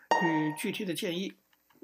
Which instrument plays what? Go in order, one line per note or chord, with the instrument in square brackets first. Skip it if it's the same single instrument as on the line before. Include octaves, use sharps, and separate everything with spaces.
[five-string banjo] A#5